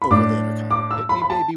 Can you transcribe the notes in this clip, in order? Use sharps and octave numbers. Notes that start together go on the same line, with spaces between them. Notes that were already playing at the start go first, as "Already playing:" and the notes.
B5
A2 A3 D4 D6
D6
E6
B5
B5
A5